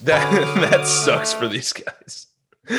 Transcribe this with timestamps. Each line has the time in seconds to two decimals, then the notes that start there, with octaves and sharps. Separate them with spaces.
0.12 D3 C#4 F#4 B4 D6 D#6 F6
1.02 A3